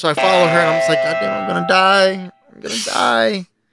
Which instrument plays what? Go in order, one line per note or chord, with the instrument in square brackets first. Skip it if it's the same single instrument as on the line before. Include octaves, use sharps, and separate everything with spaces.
[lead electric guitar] E5 G5